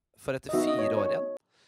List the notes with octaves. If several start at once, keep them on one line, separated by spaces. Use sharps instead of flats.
D#5
B3 D#4 F#4 E5
D#5
C#5
D#5
C#5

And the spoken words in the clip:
for etter fire år igjen